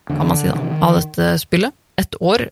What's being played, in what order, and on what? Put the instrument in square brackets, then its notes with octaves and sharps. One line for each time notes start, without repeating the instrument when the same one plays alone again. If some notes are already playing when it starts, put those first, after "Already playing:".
[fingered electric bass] E2 D3
C3 D#3
E3
D#3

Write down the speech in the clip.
kan man si, da, av dette spillet. Et år.